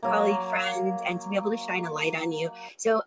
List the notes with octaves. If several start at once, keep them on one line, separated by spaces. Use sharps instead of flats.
F#3 A#3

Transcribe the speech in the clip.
call you friend, and to be able to shine a light on you. So